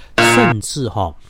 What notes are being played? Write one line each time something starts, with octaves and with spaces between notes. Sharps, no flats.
A#2